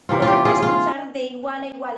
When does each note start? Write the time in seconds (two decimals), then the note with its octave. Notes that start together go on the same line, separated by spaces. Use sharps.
0.09 C3 E3 A#3 F4
0.22 F4
0.27 G4
0.45 F4 G#4
0.62 F4